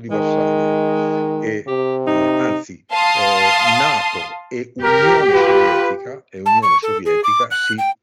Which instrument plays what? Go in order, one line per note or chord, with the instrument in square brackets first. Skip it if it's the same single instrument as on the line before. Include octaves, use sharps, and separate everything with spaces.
[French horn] D#3 [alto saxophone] G#3
[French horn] C3 [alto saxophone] G4
[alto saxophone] D#4
[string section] F5 A5 C6 D#6
[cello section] G4 [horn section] A#4
[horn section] F4 B4
[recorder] A5
C#6
A4
G#4
D6
F#6
G5